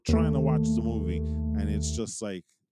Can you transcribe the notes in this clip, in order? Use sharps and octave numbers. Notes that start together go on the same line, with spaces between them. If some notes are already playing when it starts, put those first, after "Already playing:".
D#2 A3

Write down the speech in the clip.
trying to watch the movie, and it's just like,